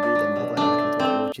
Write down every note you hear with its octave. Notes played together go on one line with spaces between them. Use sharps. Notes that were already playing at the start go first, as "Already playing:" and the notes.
Already playing: D4
F#3
B2
A3 D4
A3
A3 C4